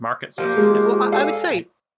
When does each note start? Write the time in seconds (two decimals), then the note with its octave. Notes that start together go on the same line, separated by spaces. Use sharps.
0.38 F3 A#3 G4
0.57 G#3
1.12 A4 F5 G#5